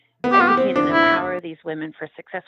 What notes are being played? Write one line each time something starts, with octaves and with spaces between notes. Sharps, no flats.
B3
G4
B3 F4
G4
C4
D4
E4